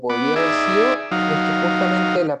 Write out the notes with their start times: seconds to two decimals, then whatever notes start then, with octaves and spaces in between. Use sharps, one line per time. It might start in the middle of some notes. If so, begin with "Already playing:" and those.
0.10 B3 F#5 D6
0.36 D#4 G#4 D5 E5
1.11 F#3 D#4 F5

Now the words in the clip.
podría haber sido es que justamente la